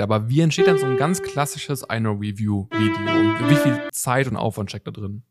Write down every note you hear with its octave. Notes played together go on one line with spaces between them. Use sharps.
G4
E4
E4
D4